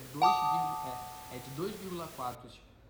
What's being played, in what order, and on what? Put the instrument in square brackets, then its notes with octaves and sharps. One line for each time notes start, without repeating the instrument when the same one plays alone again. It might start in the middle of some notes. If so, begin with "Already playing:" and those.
[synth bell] F#5 A5 D6 D#6